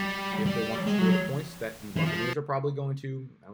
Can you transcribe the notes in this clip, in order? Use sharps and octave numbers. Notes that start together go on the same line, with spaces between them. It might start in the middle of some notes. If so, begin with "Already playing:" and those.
Already playing: G3
G3
G#3
F#3
E3
F3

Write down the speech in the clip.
if they want to score the points that the Buccaneers are probably going to at